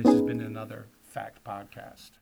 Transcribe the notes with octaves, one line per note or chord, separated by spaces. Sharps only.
B3 C#4 D#4 G#4 B4